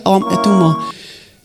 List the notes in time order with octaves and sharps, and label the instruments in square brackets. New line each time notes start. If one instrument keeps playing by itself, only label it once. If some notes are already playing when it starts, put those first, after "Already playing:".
[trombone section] A#3 C#4 E4 [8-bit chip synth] C#6